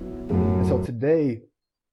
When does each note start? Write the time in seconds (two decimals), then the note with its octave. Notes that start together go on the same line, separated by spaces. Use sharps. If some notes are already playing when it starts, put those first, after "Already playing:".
Already playing: F#3 B3 E4
0.30 F#2 A2 F#3 A3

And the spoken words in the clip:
And so today,